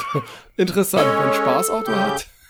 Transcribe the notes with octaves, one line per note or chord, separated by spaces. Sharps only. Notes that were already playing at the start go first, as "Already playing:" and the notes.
G#3 C#4 A4 C#5
C#3 G4 G6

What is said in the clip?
interessant, wenn Spaßauto hat.